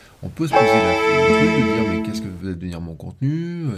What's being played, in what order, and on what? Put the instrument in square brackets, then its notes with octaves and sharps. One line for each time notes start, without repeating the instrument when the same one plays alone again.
[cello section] E4 A4 [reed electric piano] C#5 G5 G#5
[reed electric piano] F2 A3